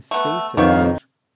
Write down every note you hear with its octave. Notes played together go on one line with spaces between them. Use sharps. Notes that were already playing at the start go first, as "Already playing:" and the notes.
A3 B3
F2 C3 D#3 B3 C#5 F5